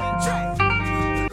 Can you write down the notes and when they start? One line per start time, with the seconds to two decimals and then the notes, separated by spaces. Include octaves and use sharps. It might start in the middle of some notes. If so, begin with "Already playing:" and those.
Already playing: G1 F4 A#4
0.12 F3
0.59 G2 G4
0.70 A#4
0.80 D#4 G4